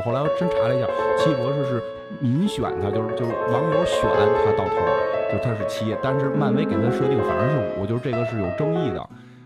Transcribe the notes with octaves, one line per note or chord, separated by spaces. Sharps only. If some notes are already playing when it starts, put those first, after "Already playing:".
Already playing: E5
C#5
C#5
A4
C#5
C5
A4
C5
C#5
A4
F#4
G#4
C#5
C#5
D#5
C5
A4
C5
C#5
D#5
C5
A4
G#4
G#4
A4
A4
A4
C5
C#5
D#5
E5
E5
D#5
C#5
C#5
C5
A4
C#4
G#3
A3
C4
E4
F#4
G#4
C5
E5
D#5
E5
E5
D#5
G#4
F#4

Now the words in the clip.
后来我真查了一下，奇异博士是民选他，就是就是网友选他到头，就是他是七。但是漫威给他的设定反而是五，就是这个是有争议的。